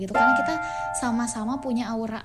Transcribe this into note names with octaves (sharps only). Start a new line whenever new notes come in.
D#5 F5 G5 A5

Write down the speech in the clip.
gitu karena kita sama-sama punya aura